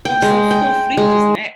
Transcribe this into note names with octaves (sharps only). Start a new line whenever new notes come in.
G5
G#3
G5
G#3